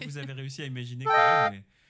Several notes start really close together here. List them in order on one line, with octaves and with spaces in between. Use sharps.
A4 G5 D#5 F5